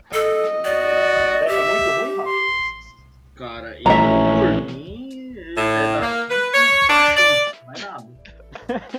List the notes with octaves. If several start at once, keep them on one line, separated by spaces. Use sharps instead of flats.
A4 D#5
F#4 D5
G4 E5
C6
A#1 E3 A3 C#4 E5 A#5
A2
A#3
B4
C#5
D4
D5